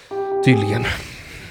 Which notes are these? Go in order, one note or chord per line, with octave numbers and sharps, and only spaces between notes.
G4
G4
G#4